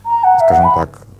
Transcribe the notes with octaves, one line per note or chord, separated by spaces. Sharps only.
A#5
F#5
E5
F#5
B5